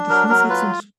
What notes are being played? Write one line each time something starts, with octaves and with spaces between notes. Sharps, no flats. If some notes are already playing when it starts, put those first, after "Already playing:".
Already playing: D4
F#3 A#4
F#3 A#4
F4 B4